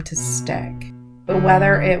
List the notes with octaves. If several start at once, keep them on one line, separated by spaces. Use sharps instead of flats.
B2
D3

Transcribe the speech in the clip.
to stick. But whether it